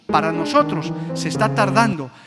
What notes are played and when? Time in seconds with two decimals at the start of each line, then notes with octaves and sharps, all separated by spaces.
0.09 G#3
0.34 D4
0.60 D#3
0.84 E3
1.09 C4
1.35 C#3
1.59 C4